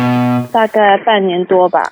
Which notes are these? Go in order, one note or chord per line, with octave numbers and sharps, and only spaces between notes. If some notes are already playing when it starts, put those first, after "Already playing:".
Already playing: B2